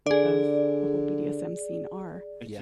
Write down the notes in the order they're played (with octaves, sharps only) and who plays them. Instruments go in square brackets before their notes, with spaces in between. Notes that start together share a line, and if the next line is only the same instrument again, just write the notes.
[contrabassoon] D3 [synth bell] G#4 D5